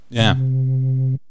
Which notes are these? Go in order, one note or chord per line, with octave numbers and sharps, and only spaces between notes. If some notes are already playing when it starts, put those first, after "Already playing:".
C3